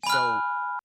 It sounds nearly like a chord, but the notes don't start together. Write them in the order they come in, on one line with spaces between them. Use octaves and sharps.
G#5 B5 F6 F#6